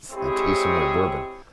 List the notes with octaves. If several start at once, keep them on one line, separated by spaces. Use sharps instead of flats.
G#3 C4 E4 G4 G#4 C#5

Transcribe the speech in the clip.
to taste some of their bourbon.